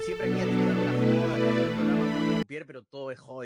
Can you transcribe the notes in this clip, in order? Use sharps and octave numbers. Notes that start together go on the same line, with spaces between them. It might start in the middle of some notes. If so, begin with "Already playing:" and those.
Already playing: A4
B2 F#3 B3 D4
B2 A3 E4 B4
D5
E3 A3 D4
B5